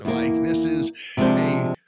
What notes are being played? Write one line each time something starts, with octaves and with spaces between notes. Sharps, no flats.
E2 A#3
C3 F3 G#3 D4 C5